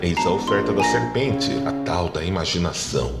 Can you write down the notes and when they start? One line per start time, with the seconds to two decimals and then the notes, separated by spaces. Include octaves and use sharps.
0.17 E1 A5 A#5 C7
0.47 A#1 C6
0.80 G#5 A#5 A#6
1.27 C#3